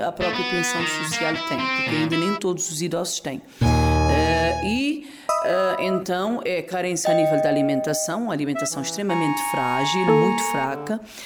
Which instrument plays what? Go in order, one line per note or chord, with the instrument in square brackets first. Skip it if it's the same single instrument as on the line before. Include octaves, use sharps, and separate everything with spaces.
[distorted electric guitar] A3
B3
D#3
A#3
E4
C4
A#2
E4
[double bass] D#2 [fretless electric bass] A#2 [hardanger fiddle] G#5
[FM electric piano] D#5 E5 B5 D#6 E6
[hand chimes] D#5 G5
[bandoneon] E5
E3
G#5 A#5 C#6
[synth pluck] A#3 A4
[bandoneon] D3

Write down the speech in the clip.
a própria pensão social tem, porque ainda nem todos os idosos têm. Uh, e então, é carência a nível da alimentação, alimentação extremamente frágil, muito fraca,